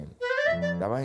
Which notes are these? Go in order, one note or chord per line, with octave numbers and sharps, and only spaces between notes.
B4
C5
D5
F2 E5
D5